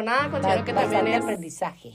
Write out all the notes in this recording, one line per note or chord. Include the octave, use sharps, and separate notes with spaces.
G2 D#3
A2 A3 A#3 C4 C#4 F4 G#4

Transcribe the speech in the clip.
nada, considero Ba- que también es... aprendizaje.